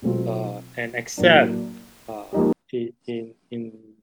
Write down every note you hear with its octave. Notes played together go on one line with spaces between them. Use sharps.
B2 F#3 A3 C4 F4
A2 F#3 A#3 D4
F3 A#3 D#4 G4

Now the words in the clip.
uh, and excel uh, in in